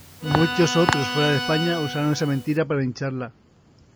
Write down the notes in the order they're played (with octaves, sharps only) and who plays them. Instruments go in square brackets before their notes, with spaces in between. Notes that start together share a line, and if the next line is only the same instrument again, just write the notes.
[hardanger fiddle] B3 F#5